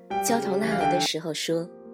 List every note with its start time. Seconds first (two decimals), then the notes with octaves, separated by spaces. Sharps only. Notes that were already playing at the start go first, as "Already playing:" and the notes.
0.10 G3 G5
0.28 C#3
0.45 G3
0.63 E3
0.71 F5
0.80 D3 G5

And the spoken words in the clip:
焦头烂额的时候说